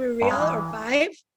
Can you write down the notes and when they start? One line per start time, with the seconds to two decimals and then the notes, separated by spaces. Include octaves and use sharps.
0.22 G2
0.31 G#3
0.40 E3